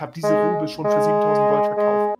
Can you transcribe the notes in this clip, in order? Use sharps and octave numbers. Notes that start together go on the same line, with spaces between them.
G#3
G#3
G#3